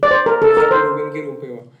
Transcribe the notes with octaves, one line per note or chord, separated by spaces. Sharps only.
D5
C5
A#4
A4
A#4
C5